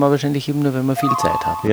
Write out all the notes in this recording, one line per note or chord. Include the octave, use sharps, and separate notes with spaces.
F5
D#6
C#6
C6
A5